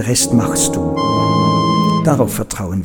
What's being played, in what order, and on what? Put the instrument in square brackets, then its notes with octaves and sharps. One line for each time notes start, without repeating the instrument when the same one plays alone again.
[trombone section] F2 D#3 C#4
[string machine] A2 E3 G#3 [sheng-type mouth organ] C6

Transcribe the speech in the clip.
Rest machst du. Darauf vertrauen